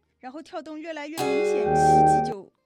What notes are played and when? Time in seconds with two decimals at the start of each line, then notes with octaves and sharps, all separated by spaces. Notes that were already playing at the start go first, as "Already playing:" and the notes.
1.18 G3 F#4 G#4
1.65 D#2 G5